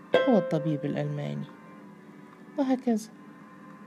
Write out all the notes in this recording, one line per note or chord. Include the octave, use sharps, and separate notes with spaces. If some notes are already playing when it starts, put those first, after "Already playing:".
C5 E5